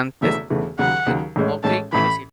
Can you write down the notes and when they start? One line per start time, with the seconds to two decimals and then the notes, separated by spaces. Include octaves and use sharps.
0.21 E1 E2 C#3 E3 A3 E5
0.50 E1 E2 C#3 E3 A3
0.79 D#2 C#3 F#3 F#5
1.06 D#2 C#3 F#3
1.36 A1 A2 G#3 C#4
1.63 A1 A2 G#3 C#4 A5
1.93 A1 A2 E3 B5